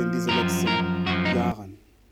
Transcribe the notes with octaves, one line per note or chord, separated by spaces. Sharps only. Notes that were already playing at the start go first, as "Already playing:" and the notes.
Already playing: F3
F#2 F3 A#4
A#4
F#2 F3 F#4
D#4